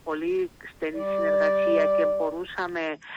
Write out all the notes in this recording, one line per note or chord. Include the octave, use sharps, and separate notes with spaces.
G3 D5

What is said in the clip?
πολύ στενή συνεργασία και μπορούσαμε